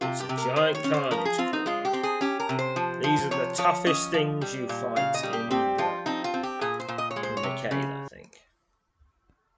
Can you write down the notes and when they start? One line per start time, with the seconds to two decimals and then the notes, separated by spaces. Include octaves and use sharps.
0.01 C3 F4
0.20 G4
0.29 C3
0.38 A#4
0.56 D#3 C5
0.75 C#5
0.84 C#4
0.94 C5
1.11 F3 A#4
1.25 G#4
1.38 C4 F4
1.53 D#4
1.66 G#3 F4
1.85 G4
1.93 C4
2.03 G#4
2.21 C#4 G4
2.40 A#4
2.49 C3
2.59 C5
2.76 F3
3.04 F3
3.31 C3 C#5
3.58 F3 C#5
3.86 C#4 D#5
4.14 F3
4.41 G3
4.69 A#2
4.96 C#3 F5
5.14 D#5
5.23 G3
5.33 G4
5.51 C4 G4
5.78 F3 F4
6.06 C4 D#4
6.24 F4
6.34 C4
6.43 G4
6.61 A#2 G#4
6.80 C5
6.88 A#2
6.98 D#5
7.11 C#5
7.16 G#3
7.23 C5
7.37 C#5
7.43 C3
7.71 C#3